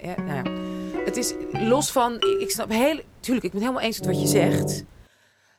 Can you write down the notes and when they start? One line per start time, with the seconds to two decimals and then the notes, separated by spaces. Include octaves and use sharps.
0.18 F#3
0.46 D#4 C#5
0.94 F4 F#4 B4
1.54 C#2 G5
2.22 G4
4.01 G2 D3 E3 F#3